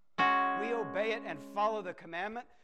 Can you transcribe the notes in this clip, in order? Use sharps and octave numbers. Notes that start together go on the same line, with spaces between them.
G#3 C#4 F#4